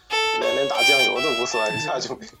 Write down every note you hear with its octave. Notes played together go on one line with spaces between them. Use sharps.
A4
C#5
G5
E5
A5